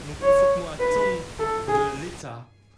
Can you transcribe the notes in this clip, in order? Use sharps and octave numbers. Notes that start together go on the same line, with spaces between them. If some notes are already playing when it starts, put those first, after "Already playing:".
C#5
B4
A4
G#4